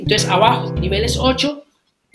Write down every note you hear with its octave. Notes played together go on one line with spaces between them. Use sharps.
D3
C3 E3
C3
D2
C3